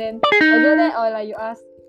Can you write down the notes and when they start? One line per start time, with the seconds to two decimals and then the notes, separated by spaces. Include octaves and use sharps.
0.23 D5
0.32 G#4
0.41 D#4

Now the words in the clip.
Then or that or like you ask,